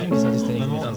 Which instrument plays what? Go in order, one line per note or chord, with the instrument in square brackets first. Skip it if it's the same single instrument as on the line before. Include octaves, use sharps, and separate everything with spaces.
[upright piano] A3 C#4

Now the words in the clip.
film qui est sorti cette année.